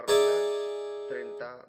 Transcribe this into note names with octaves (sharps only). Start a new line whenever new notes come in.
D#4 G#4 D5 E5 G#5 D6